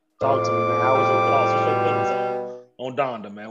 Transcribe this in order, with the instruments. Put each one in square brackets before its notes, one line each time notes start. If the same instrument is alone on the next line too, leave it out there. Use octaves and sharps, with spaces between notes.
[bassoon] F2 [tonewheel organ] A2 F4 [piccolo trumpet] D6
[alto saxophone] G3
[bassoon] B2